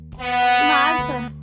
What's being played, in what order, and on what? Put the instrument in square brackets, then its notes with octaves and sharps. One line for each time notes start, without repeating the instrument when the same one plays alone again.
[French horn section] B3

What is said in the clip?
Massa!